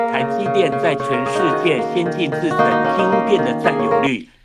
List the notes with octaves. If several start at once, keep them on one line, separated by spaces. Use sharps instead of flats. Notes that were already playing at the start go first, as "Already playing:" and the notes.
Already playing: A#3 G#4 A#4
C#3
C#3
C#3
C#3 C#5
A#4
C#3 G#4
D#4 F#4
D#3
A#3
D#3
D#3
F#4
A#3 D#4
D#4
A#3 C#4
D#4
A#3
D#3
A#3 G#4
C#5
A#3 A#4